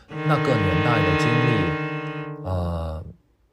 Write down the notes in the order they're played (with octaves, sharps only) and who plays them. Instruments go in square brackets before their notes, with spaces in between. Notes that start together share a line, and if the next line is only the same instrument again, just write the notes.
[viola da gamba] D3 D#3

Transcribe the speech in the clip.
那个年代的经历，呃，